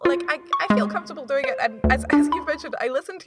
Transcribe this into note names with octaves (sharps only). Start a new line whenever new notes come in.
F4
C#6
G#3
C5
D2
D4
B5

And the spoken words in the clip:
Like I I feel comfortable doing it and as as you've mentioned, I listen to